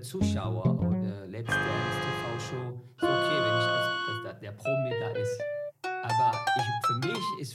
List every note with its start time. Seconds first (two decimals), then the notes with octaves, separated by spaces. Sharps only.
0.21 F#2 G#3
0.44 A2
0.65 C3 F3 A3
0.79 F#2 F3
0.91 F#3
1.48 G1 F3 G#4 C5 G6
3.02 F3 F4 D#5 C#6 F#6
4.65 E5
4.91 A#4
5.15 B4
5.40 D5
5.84 F#4
6.10 A5
6.33 D5
6.47 G5
6.59 G#5
6.84 E6
7.02 F4
7.15 C6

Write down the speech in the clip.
Zuschauer oder Let's Dance TV Show. Ist okay, wenn ich als dass da der Promi da ist. Aber ich, für mich ist